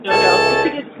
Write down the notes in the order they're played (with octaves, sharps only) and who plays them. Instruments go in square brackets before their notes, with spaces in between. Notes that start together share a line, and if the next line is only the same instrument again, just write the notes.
[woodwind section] C#2 E3 A4 C#5 A5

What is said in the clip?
no, no. Just because it's